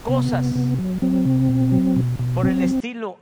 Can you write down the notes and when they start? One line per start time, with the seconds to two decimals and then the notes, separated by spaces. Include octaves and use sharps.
0.09 C3 B3
0.33 C3
0.56 C3
0.79 F#3
1.02 F#3 C4
1.25 C3
1.49 B2
1.72 F#3
1.96 B2
2.19 B2
2.42 F#3 C4